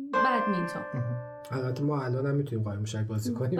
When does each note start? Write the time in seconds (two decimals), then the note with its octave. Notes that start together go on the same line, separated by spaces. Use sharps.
0.13 D4 C5